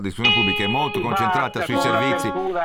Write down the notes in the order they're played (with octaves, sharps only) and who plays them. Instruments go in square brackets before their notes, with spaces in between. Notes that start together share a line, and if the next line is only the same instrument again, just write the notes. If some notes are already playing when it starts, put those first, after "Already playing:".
[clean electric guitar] G#4
[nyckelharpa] C#4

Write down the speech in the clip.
discussione pubblica è molto Si concentrata sui con servizi,